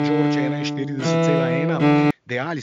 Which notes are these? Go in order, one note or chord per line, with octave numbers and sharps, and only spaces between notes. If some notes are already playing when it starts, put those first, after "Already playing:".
Already playing: D3
E3
D3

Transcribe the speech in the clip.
George 41,1. Dejali